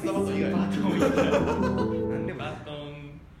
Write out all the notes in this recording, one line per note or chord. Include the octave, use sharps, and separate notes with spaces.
E4
G2 G4
E3 G3
G2
D3 A3
E2 A4
D3 G3
E2
B2 G3
A2 A4
B4
A3 A4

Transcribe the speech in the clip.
パス・ザ・バトン以外。バトン以外何でもいい